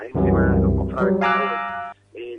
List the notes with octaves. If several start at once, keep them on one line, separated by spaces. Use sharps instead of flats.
C2 F#2 C3 E3 F#3
F#3 G3
F5 G#5 A#5 D6 E6 F#6